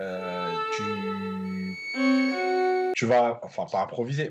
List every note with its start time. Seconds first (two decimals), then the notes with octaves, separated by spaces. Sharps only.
0.15 A4 E6
1.51 C#7
1.94 C4 C#5
2.33 F#4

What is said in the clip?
tu tu vas, enfin, pas improviser.